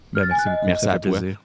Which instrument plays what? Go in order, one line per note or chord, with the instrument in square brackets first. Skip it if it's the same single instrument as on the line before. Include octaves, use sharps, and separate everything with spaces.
[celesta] F6
A6
G#5
F#6
D#5